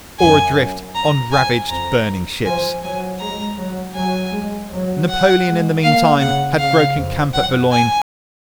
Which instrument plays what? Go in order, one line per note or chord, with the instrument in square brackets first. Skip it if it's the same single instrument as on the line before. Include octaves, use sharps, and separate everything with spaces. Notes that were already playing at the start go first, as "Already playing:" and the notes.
[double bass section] F#2 [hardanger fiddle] G#5
[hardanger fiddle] A#5
[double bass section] F2 [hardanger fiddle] G#5
[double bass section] F2 [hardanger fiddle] A#5
[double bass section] F3 [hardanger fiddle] G#5
[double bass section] F#3 [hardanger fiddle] G#5
[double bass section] G#3 [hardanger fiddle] A#5
[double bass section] F#3
[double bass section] F#3 [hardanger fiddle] G#5
[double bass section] G#3
F#3
[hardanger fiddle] F#5
[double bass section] G#3
[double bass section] A#3 [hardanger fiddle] F5
[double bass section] C#3 [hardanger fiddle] F#5
[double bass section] C#3 [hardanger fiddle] F5
[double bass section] F2
[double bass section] F#2 [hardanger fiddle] F#5
[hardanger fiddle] G#5